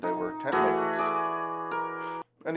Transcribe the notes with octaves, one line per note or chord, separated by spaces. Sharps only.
D#4
E3 A3 F#4 G#4
G#4 D5
A#4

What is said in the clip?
they were tent makers. And